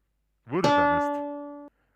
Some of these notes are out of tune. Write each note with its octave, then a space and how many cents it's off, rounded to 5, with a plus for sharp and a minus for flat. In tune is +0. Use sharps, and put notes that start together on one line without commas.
D4 -25